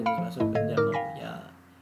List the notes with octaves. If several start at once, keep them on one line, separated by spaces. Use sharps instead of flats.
F5 B5 F6 C#7 D7
F3
A1 G#2 A3 E4 D#5
G1 A2 A4 D#5 F5 G#6
A2 D#4 A#4 D6 F6
F5 G5 G#5 B5 A#6 B6